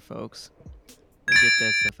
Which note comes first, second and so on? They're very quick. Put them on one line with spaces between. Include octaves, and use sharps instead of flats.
G#6 D7 A6